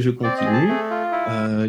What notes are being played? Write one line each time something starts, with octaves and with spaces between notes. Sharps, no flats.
C4 D5
D#5
G#4
A5
A3
F4
E4